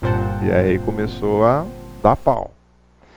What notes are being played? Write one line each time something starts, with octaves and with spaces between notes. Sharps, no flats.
G1 A#2 C4 C5 F#5 A5